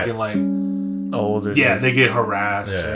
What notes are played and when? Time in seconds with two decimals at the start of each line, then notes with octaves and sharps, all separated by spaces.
0.34 G3 C#4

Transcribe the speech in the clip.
fucking like older. yeah, just- they get harassed, Yeah.